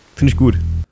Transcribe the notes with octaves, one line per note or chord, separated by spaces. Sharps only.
E1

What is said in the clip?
Finde ich gut.